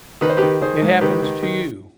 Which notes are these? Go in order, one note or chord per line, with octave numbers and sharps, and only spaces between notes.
D#3 B4
C5
D#3 G4 B4
D#3 G#4 C5
G#2
C5
D#3 G4 B4
D#3
D#3